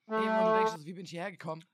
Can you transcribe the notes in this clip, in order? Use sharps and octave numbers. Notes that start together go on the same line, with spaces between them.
A3